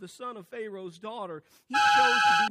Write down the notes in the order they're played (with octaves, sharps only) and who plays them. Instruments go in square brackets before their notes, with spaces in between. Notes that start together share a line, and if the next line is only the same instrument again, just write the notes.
[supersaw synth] G#5 E6 F#6 G6